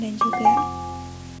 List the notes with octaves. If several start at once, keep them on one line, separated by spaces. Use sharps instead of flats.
D6
F#5
G#5
D6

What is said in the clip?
dan juga